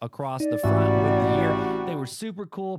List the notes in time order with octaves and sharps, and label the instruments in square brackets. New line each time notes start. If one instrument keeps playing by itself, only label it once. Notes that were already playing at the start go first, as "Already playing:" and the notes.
[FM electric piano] D#4 [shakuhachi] D5
[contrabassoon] A1 [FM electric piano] G#2 E5 [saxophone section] C3 G3 F#4